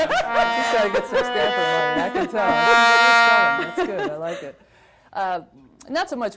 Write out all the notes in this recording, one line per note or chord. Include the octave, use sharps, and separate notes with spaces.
A#3
B3
A#3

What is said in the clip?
She's trying to get some Stanford money. I can tell. She's always selling. That's good. I like it. Uh, not so much.